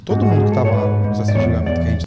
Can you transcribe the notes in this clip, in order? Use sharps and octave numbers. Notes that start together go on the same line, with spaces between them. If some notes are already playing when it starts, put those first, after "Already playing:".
G#2 F#4
F#4
G#4
G#2
A4
C#5
G#2 B4
G#2
D5
E2 C#5
E2 D5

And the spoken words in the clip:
todo mundo que estava lá no processo de julgamento que a gente